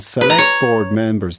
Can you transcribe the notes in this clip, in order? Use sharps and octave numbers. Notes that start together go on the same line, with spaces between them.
B4
A#5
C#5